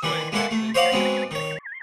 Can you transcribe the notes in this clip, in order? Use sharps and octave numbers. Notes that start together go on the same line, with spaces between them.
D#3 E3 D4
G#3 A#3 E4 A4 F#5
A3
C5 C#5 D#5 F5 F#5 D6
F#3 G#3 B3 C4
D#3 C#5